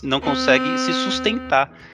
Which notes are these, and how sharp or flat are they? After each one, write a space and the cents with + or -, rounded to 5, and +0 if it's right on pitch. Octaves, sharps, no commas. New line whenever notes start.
C4 -25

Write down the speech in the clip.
não consegue se sustentar.